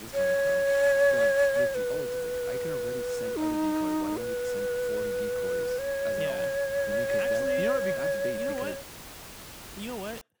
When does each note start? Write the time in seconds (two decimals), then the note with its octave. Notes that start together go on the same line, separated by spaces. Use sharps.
0.14 C#5
1.75 B4
3.36 D#4
4.17 B4
5.79 C#5